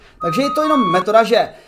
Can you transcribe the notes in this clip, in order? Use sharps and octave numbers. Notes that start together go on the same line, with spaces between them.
D#6
D#6
C#6